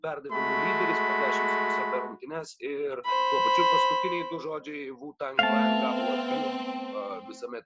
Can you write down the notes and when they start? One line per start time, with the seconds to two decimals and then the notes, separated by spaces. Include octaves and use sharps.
0.31 G#3 A3 F#4 B5
3.05 C5 B5
5.39 A3 B3 C4 F5 A5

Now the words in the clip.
perdavimų lyderis po 10,5 per rungtynes ir tuo pačiu paskutiniai du žodžiai Wu-Tang Clan gabalo triumf visame